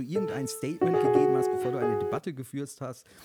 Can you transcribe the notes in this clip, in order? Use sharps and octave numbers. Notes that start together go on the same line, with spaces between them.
A4
F#4
G#4
G#4
F#4
G#4